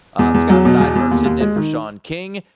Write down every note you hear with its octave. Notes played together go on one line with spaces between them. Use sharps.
E2
E2
F#3
B2
E2
E2
D#2
D#2
G#3
D#3